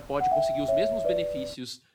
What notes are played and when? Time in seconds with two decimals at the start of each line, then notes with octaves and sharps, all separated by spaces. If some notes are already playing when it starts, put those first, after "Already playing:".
0.20 F#5
0.31 E5 G5
0.68 C#5 E5
1.05 B4 D5